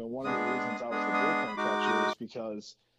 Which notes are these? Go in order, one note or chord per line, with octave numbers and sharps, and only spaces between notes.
G#3 B3 D4 G#4 D#6
D#6
D#6
G#3 B3 D4 G#4 D#6
D#6
B5
G#3 D#4 F#4 D6
D#6
D6